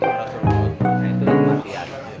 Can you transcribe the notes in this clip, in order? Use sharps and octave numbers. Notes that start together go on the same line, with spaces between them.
C5 G5
D#2 G#2 G#5
B1 F#5
B2 D3 G#3 C#4